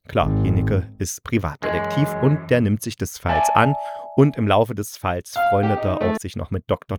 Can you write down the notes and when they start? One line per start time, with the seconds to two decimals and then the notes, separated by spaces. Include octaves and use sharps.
0.20 G#1
1.64 F#2 E3 G#3
3.29 D5 E5 G#5 A5
5.36 F5
5.63 G4
5.77 D#4
6.01 A3